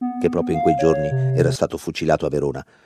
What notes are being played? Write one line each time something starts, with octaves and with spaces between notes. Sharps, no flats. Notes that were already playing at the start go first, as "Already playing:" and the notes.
B3
F5
C#5
C3